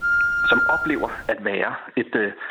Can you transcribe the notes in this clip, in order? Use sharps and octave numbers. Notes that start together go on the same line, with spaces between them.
F6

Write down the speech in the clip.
som oplever at være et, øh,